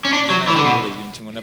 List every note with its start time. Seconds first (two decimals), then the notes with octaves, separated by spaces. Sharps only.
0.05 C#4
0.13 D4
0.30 F#3
0.47 E3
0.56 D3
0.65 B2